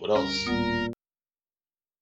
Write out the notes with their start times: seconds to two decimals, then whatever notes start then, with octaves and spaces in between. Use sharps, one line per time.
0.16 D2 G2 C#4 A#4
0.47 D1 A#2 G3 B3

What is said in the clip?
with us.